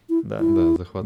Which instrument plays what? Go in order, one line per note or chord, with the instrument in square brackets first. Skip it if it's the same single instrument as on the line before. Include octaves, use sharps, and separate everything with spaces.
[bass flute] E4
E4